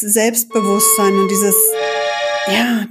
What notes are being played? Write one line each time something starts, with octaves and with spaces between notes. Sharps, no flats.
A4 C#6
D5 F5 G#5 A#6